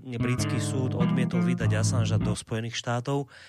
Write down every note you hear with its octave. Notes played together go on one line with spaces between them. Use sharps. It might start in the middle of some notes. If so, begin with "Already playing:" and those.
B2
G#2 D3
E3 G3 G#3 A#3
F3
A1 G#2
A#1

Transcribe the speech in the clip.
britský súd odmietol vydať Assangea do Spojených štátov.